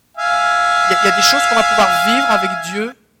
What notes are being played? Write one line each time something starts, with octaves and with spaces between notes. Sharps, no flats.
E5 F5 G#5